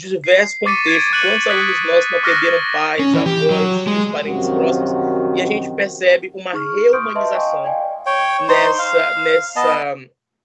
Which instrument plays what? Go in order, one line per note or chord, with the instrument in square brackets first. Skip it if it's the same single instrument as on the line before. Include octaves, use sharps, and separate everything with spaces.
[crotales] C7
C#6 D6 A6 B6 C#7 D#7
G#6 A6 D7 D#7
D6 F#6 C#7 D#7 F#7
D#6 F#6 G#6 A6 B6 C#7
C#6 D6 F6 F#6 A#6
[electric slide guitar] C#4
E3
G4
F#3
G#3
[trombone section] F#2 C3 D#3 F3 F#4
[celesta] D#4 G#4 C#6 F6
C6 C#6 D#6 F6 G6 D7
B4 D#5 E5 A5 C6
D#5 F5 G5 G#5 C#6
D5 D#5 F5 G5 G#5
[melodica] C#5 G5
D#4 C5 C6
F5
B3 D#5 A5